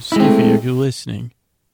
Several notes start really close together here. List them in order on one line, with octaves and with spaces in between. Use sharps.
E4 G#3 C4 A3